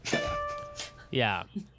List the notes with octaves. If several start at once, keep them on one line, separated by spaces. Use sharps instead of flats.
D5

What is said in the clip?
okay. Yeah.